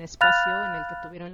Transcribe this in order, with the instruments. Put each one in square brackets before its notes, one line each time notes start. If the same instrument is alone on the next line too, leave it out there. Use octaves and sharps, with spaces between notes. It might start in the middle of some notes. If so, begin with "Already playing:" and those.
[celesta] F5 B5 F6 F#6 A6 F7